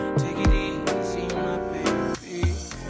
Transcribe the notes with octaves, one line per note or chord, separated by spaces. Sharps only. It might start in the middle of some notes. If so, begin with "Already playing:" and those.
Already playing: D#3 G3 C4
D#3 G3 C4
G3 A#3 D4 F#4
G3 A#3 D4 F#4
B2 G#3 C4 E4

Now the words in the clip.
Take it easy, my baby.